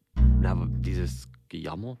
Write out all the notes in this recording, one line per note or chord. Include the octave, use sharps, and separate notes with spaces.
B1 A3